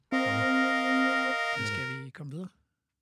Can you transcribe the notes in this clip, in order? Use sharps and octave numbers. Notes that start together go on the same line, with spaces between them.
C4 A#4 D#5 F5